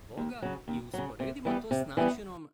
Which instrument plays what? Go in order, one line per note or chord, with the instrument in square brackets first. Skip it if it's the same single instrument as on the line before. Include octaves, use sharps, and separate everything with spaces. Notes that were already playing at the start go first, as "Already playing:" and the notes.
[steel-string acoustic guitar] D#2
C#3 F#3
D#2
C#3 F#3
C3
E3 G3 B3
C3
E3 G3 B3